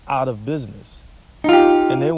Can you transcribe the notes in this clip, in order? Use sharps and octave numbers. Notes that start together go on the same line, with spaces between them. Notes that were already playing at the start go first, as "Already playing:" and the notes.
D#4 F4 G4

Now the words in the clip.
out of business. And then